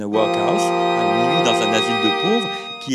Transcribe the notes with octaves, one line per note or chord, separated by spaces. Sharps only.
F3 A#3 G4 D#6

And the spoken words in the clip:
a Workhouse, hein, une nuit dans un asile de pauvres, qui